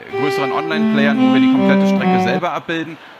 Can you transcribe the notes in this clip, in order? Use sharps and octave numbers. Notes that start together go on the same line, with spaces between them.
G4
A3
C4
G3
F#3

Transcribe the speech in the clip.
größeren Online-Playern, wo wir die komplette Strecke selber abbilden.